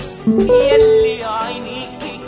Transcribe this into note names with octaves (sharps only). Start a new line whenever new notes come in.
A3
G4
B4
C#5
A4